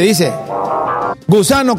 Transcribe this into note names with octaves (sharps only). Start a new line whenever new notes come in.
F4
C#5 E5 G5
G2 A#2 D#3 G3
F2 C3 D#3
G#3 C4 G#4 B4 C5 D5
B1 D3 G3 C#4 F4 G5